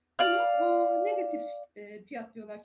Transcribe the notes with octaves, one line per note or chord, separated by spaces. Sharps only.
D5 F5 F6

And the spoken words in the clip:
bunu o, negatif e, fiyatlıyorlar.